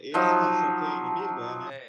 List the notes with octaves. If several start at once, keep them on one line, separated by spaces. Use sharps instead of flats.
F3 F#3 D#4